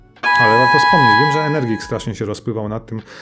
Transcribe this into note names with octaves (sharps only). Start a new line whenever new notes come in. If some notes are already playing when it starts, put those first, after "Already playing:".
G#5 B5